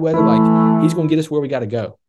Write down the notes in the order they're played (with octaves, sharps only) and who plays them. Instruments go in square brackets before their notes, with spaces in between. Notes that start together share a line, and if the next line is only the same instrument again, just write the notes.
[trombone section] E3 [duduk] A3 [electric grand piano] E4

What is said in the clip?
weather. Like he's going to get us where we got to go.